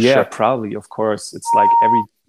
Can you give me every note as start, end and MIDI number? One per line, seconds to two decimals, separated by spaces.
1.46 1.98 82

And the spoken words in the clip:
yeah sure. probably of course. It's like every